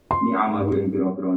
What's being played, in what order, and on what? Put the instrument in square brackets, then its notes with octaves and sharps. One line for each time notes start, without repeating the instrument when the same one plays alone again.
[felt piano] C6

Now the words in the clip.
Ni amalu ing pira-pira